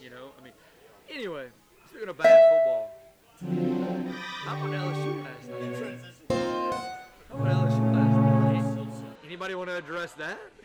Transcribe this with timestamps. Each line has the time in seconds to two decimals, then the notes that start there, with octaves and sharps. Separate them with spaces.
2.24 E5
3.39 D3 F3 F#3 C4
4.02 B5 D6 D#6 G6 A6 A#6
4.40 D3 G4 C#6
5.40 B2 C#5
6.30 A#3 C4 D#4 F4 C5
6.72 F#5
7.33 A#2 C#3 A3 C#4